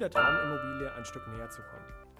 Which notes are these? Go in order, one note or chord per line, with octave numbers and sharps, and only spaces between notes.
D5 E6 F6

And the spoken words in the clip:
der Traumimmobilie ein Stück näher zu kommen.